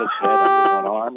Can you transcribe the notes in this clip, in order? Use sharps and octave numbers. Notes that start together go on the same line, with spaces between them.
G4